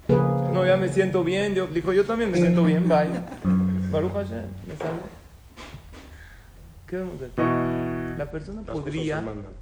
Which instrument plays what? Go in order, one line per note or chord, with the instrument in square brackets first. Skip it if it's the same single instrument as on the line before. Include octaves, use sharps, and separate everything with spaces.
[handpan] C#3 F3 A#3 G#4 B4
[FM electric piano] F3
F#2
[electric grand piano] B2 E3 D#5 C#6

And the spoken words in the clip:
Chao, chao. No, ya me siento bien. Yo, dijo, yo también me siento bien, bye. Baruch Hashem, me salvé. ¿Qué vemos de aquí? La persona Las podría.